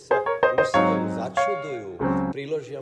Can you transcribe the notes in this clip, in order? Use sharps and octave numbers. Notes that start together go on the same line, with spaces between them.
G#4 C5
A#4 C#5
C5 D#5
C5 D#5
G#2 F#3 C4 D#4 C#5 F5
C#5 F5
C#2 C#3 F#3 C4